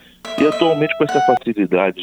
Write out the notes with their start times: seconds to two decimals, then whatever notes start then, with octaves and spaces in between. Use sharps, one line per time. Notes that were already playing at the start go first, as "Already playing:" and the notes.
0.25 E5
0.38 D#5
0.52 E5
1.09 F#5